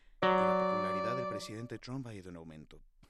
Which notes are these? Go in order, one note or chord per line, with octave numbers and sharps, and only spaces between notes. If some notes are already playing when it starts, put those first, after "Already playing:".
F#3 D5